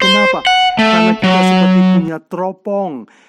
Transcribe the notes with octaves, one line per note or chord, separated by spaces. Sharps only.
C5
F#5
A3
F#3